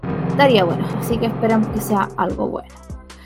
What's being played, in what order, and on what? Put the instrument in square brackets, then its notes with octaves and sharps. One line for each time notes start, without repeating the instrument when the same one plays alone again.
[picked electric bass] C3 D#3 F3 G3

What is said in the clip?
estaría bueno, así que esperemos que sea algo bueno.